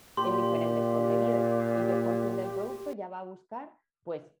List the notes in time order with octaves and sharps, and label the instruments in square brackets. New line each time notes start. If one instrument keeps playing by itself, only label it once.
[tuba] A#2 [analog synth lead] G4 [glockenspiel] C6